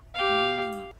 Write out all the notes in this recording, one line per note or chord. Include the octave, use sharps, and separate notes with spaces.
G4 F5